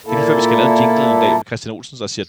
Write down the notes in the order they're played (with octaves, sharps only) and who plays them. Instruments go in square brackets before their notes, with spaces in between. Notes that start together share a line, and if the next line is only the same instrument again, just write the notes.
[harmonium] A#2 A#3 E4 A4